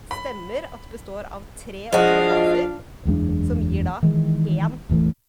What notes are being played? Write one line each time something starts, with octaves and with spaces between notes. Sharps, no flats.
B5
F3 G#3 D4 F4 F#4 F5
F#1 E2 G#3 D4
D#3 E3 G#3
E1 A1 E3 A3